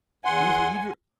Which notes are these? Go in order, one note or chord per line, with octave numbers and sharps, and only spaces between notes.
E2 F#5 G#5 C6